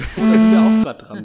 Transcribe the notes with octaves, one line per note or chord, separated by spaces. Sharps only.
A3